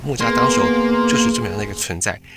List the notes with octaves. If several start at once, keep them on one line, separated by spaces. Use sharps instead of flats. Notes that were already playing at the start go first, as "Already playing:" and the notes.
A#3 B3 G#4 C6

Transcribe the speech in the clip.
墨家当时候就是这么样的一个存在。